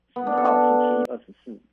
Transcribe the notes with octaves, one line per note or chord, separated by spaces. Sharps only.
B3
D4
A4